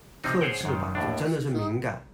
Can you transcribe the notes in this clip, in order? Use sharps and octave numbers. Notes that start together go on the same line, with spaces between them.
C3 F3 C4 D#4
G#4 C5 C#5 F#5 G5
F#2 D#3
D#2 A2 D4